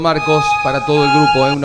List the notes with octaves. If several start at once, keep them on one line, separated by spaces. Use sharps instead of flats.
G#5 D#6
G#5 F6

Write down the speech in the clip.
Marcos, para todo el grupo, eh, un